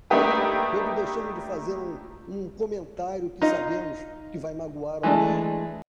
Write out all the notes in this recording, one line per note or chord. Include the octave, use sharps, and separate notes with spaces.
A3 A#3 D4 D#4 G4 B4
D#4 F4 D#5
E3 G#3 A3 D4 A5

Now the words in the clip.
quando deixamos de fazer um, um comentário que sabemos que vai magoar alguém,